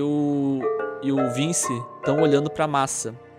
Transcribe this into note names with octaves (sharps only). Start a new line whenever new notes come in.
G#4 A4 E5 F5
D4 G#4 C5
A#4 D5 D#5 F#5 E6
E4 F#4 G4 C6
F#4 B4 C5 D#5 F5
C#4 A4 D#5 F#5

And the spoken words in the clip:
o, e o Vince estão olhando para a massa.